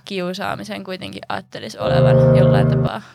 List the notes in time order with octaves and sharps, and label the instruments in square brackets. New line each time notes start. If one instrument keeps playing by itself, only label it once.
[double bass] D#2 C3 [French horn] C5